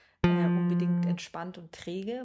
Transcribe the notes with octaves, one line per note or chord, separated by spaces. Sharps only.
F3